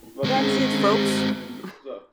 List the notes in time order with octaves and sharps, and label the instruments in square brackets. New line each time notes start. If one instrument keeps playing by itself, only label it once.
[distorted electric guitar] G#3 C4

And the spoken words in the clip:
Vad That's vi, it, folks. Vi, eh, så,